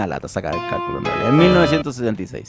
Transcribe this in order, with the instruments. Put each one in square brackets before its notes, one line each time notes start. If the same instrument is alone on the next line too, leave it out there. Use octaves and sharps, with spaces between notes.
[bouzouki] F4
[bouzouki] G#4 B4 G#5 [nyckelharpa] D#5 E5
[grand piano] D#2 D3 F#7 [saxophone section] G3 D5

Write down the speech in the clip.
da lata sacar el cálculo en realidad, en 1976